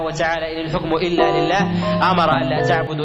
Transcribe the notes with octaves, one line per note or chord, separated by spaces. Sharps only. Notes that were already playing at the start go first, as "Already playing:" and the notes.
F4 G4 B4 F5 B5
G#2 F3
D#5 C6
C3 E5
C3 A4 B4 F5 A6